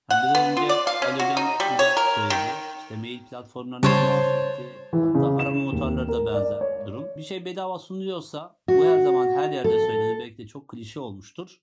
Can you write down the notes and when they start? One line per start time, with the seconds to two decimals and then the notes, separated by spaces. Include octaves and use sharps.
0.10 F#5
0.35 B3
0.57 F4
0.69 D5
0.87 F5
1.02 C#4
1.20 F#4
1.37 D#4
1.60 G3
1.79 C#5
1.97 A#4
2.30 D#3
3.83 C#3 G3 C5 C#5 A5
4.93 E3
5.15 C#3
5.39 E7
5.72 D#2
6.09 A#4
6.34 D5
6.61 C#5
8.68 F#4
9.64 A4